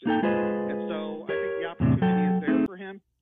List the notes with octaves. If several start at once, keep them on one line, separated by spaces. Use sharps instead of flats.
A#3 D#4 A4 G5
G#3 F4 G#4 B4 C5 D#5
G4 A#4 C#5
E2 A2 C3 D4
F#3 A4 G5
A3 C4 D#4 G#4